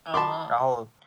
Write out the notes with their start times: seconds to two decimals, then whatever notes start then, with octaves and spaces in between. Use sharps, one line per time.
0.14 A5 B5 C6 D6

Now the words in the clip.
啊，然后。